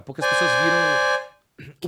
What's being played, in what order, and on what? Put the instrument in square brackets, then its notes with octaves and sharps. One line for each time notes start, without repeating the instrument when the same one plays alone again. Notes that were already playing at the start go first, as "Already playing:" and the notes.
[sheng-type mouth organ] C5 D5 G#5